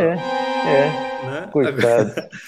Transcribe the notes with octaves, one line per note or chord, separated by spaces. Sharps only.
B3 C4 C5 G5 G#5 A#5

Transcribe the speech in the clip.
É. É, né? coitado.